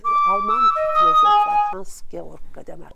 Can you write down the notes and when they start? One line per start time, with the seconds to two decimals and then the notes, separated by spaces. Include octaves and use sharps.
0.05 D6
0.48 E6
0.76 D#5
0.95 D#6
1.24 G#5
1.50 G#5